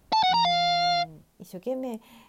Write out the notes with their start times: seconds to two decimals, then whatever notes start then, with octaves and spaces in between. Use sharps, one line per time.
0.13 A5
0.24 F#5
0.34 A#5
0.45 F5